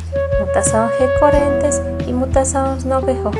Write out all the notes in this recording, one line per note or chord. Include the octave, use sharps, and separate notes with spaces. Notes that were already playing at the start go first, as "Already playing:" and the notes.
C#5
C#5
C#5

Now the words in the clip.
mutações recorrentes e mutações não